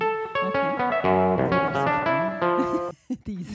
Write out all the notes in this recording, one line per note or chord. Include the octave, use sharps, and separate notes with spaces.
A4
C#5
C#4
B3
E5
F#2
C2
C#4
C#3
D4
E4
F3